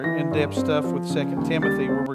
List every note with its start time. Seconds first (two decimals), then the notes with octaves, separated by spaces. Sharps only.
0.04 E3 A#6
0.31 G2
0.57 C4
0.84 F3
1.10 C#3
1.37 D#2
1.62 G3 A6
1.89 C4